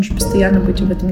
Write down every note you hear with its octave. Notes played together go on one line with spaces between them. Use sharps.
A#3
B3 A#4
G#3
G#3
F#3
D#3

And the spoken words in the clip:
же постоянно быть в этом